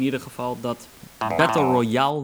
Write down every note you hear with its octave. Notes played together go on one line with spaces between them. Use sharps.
A2
E2
C3
A2
F#2